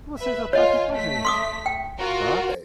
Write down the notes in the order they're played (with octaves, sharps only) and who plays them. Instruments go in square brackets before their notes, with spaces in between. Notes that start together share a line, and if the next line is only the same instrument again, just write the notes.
[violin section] B4 E5
[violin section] F4 G#5 [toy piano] C#5 D#5
[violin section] A3 B6
[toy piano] C6 D6 D#6
G5
[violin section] F4 F#4 A#4